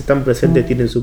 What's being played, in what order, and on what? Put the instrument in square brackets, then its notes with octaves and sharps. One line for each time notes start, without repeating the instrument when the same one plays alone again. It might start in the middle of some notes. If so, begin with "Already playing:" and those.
[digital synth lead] E3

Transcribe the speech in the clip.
están presentes tienen su